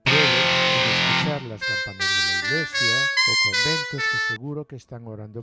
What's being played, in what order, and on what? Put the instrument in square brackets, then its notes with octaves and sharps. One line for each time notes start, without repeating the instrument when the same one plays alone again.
[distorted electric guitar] C3 F3
[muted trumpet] C5
G4
D4
C#5
C6
B4
A4